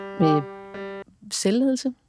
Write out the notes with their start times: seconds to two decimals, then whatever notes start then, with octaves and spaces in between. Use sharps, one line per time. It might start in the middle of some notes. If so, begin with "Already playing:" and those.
Already playing: G3
0.21 G4
0.74 G3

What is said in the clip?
med selvledelse,